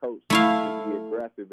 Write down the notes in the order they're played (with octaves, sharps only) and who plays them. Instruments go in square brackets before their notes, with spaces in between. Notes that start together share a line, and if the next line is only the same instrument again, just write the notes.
[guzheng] A3 E4 F5